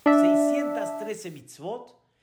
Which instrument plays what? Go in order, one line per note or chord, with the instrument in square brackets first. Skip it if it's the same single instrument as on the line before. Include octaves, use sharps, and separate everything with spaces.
[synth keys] D4 E5